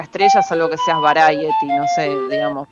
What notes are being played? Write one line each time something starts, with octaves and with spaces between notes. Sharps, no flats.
G5
B4
B5
C#5
A5
F5
F5
G4
D#5